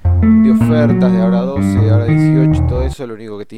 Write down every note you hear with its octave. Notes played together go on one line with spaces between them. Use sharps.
F2
A3
A#2
F#3
G2
G#2
D#3
E1
C#2